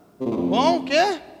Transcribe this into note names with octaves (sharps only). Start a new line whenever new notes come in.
C3
A#2
A2
F2